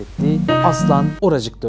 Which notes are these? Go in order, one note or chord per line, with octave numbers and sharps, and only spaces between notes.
D#3 F#3 A#3
C3 D#4
D#3 F#3 A#3